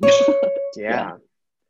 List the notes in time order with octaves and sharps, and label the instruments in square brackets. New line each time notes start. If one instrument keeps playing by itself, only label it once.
[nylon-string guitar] C#5